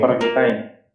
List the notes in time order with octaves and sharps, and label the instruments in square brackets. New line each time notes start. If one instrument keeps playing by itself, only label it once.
[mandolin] A#3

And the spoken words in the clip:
kita ini.